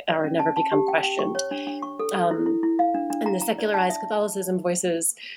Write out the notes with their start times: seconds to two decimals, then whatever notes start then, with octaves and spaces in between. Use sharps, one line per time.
0.08 D5
0.24 C#4
0.39 A5
0.57 A5
0.72 G4
0.88 G5
1.03 G5
1.19 C#6
1.35 C#5
1.51 D4
1.67 D4
1.82 C#6
1.99 A4
2.15 A4
2.31 E4
2.46 E4
2.63 E4
2.79 F5
2.94 D4
3.10 D4
3.26 A#5
3.42 A#5
3.59 D5
3.74 A5
3.90 E5